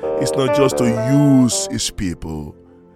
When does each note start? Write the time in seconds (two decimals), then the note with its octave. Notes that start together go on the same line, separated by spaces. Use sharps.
0.03 D#2
0.48 D4
0.71 D2
0.96 A3
1.51 G3